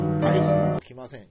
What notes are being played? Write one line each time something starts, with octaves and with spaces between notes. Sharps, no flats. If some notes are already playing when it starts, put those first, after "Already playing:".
Already playing: G2 D#3 F#3
G2 D#3 F#3 D5
D#5
D5
F#3